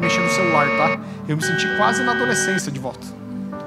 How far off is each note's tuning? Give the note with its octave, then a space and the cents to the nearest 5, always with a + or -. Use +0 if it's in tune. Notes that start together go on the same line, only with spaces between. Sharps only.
A#3 -35 C#5 +0 D#6 +0
F#4 +25 G5 +40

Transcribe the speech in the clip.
mexer no celular, tá? Eu me senti quase na adolescência de volta.